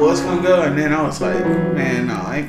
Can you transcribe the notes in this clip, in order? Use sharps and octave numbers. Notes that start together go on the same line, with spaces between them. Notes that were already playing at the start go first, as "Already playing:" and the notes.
Already playing: C#3 C#4
F#3
F#3
F#3
E3